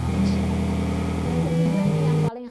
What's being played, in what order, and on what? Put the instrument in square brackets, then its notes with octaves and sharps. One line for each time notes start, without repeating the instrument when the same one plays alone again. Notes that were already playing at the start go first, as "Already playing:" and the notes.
Already playing: [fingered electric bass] E2 B2
G3
E3
E3
G3
G2 D#3